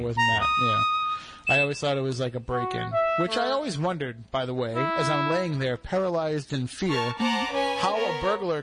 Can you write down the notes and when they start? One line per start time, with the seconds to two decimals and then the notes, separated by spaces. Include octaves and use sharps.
0.17 A#5
0.40 D#6
1.47 E7
2.51 F#4
2.93 E5
3.28 A3
4.75 E4
6.87 A#4 A5 C#6 F6
7.20 C5 F#5 A5 A#5 D6
7.52 C#4 B4 C#5 G#5
7.93 B3 A#4 C#5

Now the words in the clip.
more than that. Yeah. I always thought it was like a break in. Which I always wondered, by the way, as I'm laying there paralyzed in fear, mm-hmm. how a burglar